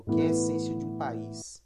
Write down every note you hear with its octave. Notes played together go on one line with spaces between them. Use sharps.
A2 E3 B3